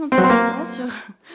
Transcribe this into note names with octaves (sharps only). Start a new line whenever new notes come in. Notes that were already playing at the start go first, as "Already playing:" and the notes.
C4
F#3
C4
A#3